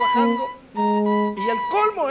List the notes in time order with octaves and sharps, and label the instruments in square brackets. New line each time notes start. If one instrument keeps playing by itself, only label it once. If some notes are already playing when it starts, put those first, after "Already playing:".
Already playing: [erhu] B5
[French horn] A#3
[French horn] G#3 [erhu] A#5
[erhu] B5
B5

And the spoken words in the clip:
bajando. Y el colmo